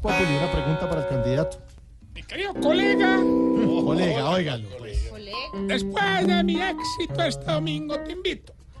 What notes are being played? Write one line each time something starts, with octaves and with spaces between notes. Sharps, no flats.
F#3 B3 C#4
C2 C3 F3
E4 B4
C6
G3
F3
G3
D#4
B5
C#3
D#3
D#4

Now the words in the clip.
Populi, una pregunta para el candidato. Mi querido colega, Colega, óigalo. pues. Colega. después de mi éxito este domingo, te invito